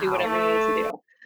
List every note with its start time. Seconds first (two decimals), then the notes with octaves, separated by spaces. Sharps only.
0.24 A3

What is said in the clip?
Do whatever you need to do.